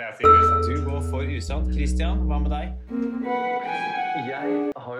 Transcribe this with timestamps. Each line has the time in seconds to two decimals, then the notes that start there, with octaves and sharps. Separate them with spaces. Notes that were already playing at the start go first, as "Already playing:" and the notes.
0.24 E2 A4 E6
1.48 B1
2.89 A#3 C4
3.24 B4 F#5
3.65 G5 G#5
3.97 F#5
4.39 D4 G#4